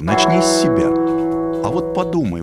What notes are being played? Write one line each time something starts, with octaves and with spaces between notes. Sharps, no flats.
E3 F#3